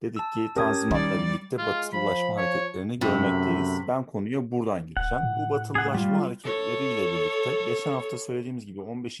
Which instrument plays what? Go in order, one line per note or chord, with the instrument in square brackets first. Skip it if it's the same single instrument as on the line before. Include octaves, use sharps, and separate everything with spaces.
[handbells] A5 E6
[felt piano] C#4 G4 A#4 [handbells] A5 D#6 G#6
[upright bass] D#3 [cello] G3 D5
[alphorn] G#3 [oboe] F4
[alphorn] F3 [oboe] B5
[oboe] C#5
[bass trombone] F#2 [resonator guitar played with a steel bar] C3 [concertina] A3 B5
[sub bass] D1 [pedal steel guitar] F#5
[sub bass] A2
[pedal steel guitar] G#4 F#5
G3 F4
[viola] A4 C#5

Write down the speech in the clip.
Dedik ki Tanzimat'la birlikte batılılaşma hareketlerini görmekteyiz. Ben konuya buradan gireceğim. Bu batılılaşma hareketleriyle birlikte geçen hafta söylediğimiz gibi 15.